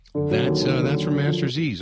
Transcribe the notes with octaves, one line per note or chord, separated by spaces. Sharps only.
D3
F#3
D#2
D#2
D3
F#3
D3
F3